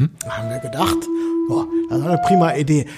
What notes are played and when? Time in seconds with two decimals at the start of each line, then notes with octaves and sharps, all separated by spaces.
0.23 E5
0.79 E4
1.02 E4
2.07 F5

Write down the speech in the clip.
Da haben wir gedacht, boah, das ist eine prima Idee.